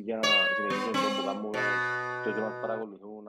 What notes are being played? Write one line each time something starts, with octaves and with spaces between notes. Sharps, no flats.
C#5
B3
C4
B2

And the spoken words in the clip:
για να συνεχίσουμε τον που κάνουμε και όσοι μας παρακολουθούν